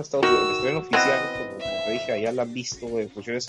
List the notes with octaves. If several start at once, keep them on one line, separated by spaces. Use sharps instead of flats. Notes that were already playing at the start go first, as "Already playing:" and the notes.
D#3 F#4 E6
E3 B3 C4 D#5
E5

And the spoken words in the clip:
Estados Unidos, de estreno oficial, porque como te dije, allá la han visto en funciones